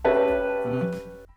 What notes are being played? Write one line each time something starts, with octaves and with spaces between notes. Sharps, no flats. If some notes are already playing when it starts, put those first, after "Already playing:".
C#4 G4 B4 E5 A5